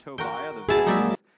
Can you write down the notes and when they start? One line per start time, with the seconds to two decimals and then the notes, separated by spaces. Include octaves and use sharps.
0.18 F#4 A#4 G5
0.69 E4 F#4 G#4 A5
0.86 F#3 G#3 A#3 D#4 D5 E5